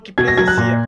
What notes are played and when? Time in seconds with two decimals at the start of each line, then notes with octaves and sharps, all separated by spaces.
0.18 B2 G#6
0.28 A#6
0.37 F#3 G#6
0.48 F#6
0.58 A#2